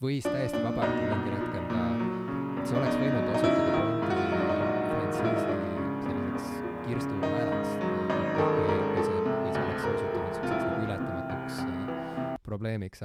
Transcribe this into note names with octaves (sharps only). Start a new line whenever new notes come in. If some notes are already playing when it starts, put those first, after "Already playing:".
F3 D4
A#2 D4
B1 D#4
B1 D#4
F3
A#2
F#3
C#3
E2
D4
E2 D#4
F#3 D#4
D#4
C#3 E4
F4
D#3 E4
G#2 F4
F#4
F4
F#3 D#4
D4
D#4
A#1
D#3
G#2 F4
E4
D#4
F3 D4
C#3
E2
E2
F3
C#3
D#3 D#4
G#2
F#3
G#1 D#4
A#4
D#3 A4
G#2 A#4
F3 A4
C3
D2
D2 A#4
F3
C3 F4
E4
F4
E3
C3
C2
C2
E3
C3